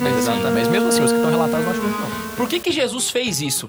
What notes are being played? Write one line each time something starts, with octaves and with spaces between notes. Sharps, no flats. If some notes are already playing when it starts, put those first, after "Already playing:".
Already playing: B3
A#3
A3
G#3
A3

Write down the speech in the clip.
Mas assim, Exatamente. mas mesmo assim, os que estão relatados eu não acho muito, não. Por que, que Jesus fez isso?